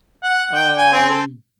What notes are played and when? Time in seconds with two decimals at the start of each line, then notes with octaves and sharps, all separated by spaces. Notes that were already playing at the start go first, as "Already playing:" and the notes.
0.23 F#5
0.54 G5
0.78 G#5
0.92 C4
1.09 A4